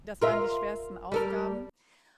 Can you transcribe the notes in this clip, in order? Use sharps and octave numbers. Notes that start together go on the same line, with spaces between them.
F4 A#4 E5
G3 A4 A#4